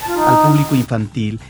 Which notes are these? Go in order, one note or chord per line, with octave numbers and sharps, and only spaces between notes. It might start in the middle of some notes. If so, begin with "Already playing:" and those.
A5
F4
D#4